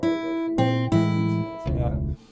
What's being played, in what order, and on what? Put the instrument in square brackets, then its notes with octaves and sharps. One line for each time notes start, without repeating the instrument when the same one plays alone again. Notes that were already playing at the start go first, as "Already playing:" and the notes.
[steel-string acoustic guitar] E4
[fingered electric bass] A#2 [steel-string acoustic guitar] C4
[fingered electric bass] A2 E3 G#3 [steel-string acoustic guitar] E4
[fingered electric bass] E1 C#2